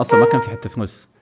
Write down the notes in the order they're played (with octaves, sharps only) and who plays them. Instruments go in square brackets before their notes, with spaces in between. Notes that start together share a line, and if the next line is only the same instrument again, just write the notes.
[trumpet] A#4